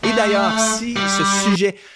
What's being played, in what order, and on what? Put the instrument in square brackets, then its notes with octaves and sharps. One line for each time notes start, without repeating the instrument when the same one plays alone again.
[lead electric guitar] A3
G3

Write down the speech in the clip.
Et d'ailleurs, si ce sujet